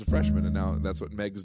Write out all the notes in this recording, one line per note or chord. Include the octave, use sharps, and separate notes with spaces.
D#2 G#3